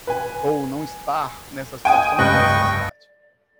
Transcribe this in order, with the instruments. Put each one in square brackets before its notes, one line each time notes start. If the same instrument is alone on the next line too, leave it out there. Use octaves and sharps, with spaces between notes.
[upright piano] B4 G#5
[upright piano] D#5 D7 [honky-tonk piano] G5 G#5 D#6
[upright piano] F1 C#2 G2 [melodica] D#5 G5 C#6 [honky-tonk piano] F#6